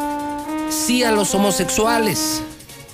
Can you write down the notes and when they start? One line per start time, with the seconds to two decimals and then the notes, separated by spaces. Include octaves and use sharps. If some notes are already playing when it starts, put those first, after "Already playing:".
Already playing: D4
0.45 D#4
1.01 D4
1.30 C4
1.86 D4
2.14 D#4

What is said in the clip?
Sí a los homosexuales.